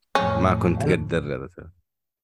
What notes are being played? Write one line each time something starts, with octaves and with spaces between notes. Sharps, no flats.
F2 A2 C#4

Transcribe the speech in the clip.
ما كنت الرياضة